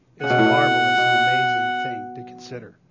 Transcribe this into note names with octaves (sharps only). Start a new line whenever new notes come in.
C#3 F#5
B2
A2
B2
B2